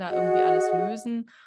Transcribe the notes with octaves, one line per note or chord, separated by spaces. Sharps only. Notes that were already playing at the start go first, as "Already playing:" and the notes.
F#4 G#4 D#5 F#5